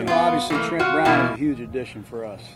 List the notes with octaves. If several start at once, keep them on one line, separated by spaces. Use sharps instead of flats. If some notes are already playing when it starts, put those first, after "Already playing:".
B3 F4
E3 A3 A#3
F4 F#4
B2 E3 A#3 E4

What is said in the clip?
You know, obviously Trent Brown is a huge addition for us.